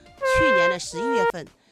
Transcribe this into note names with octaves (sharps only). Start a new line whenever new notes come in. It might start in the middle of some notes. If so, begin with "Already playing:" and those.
C5
A#4